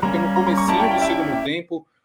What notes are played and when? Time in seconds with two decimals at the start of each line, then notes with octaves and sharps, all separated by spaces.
0.02 G3 A#3 C#4 A#5
0.36 A#5
0.47 A#5
0.57 C#6
0.68 A#3 C#4 E4 G4 D5 A5
0.80 G5
0.91 G5
1.01 E5